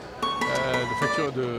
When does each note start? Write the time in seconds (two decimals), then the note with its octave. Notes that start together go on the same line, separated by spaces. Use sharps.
0.22 C#6
0.41 B5
0.74 B5
1.02 D5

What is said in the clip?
Euh, de facture, de